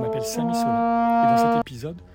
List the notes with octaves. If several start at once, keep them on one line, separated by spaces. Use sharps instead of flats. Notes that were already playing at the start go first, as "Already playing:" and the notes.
Already playing: A3
A#3